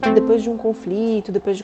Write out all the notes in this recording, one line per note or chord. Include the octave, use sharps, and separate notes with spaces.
A3 C4